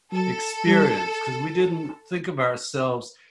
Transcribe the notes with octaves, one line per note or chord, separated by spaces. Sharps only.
F#3 A4
G3